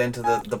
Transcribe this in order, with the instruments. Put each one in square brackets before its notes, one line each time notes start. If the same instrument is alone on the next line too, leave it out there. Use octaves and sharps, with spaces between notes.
[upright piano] G#5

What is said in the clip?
into the the